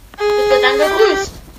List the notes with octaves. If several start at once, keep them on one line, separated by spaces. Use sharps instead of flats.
G#4
G4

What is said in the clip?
wird er dann gegrüßt.